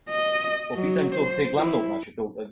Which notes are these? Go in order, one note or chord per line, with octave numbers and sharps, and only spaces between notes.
D#5
F#3
C5
E4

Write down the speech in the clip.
Po pitanju tog, te glavnog, znači, tog